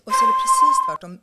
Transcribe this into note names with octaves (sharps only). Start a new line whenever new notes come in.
C6